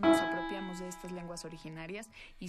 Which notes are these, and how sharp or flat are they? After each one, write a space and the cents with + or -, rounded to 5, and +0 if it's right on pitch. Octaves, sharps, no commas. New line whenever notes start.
E4 +0 G#5 -5